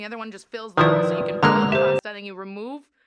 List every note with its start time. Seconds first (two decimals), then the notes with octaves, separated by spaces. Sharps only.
0.77 D#3 F3 E4 B4 D5
1.43 D3 G#3 A#3 A#5 F6 F#6
1.72 G4 C5 E5